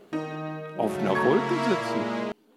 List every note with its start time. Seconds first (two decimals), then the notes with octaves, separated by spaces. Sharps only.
0.13 D#3 D#4
0.76 C#3 F#3 A3
1.15 A#3 E4 A#5 C#6 G#6
1.73 A#2 G#3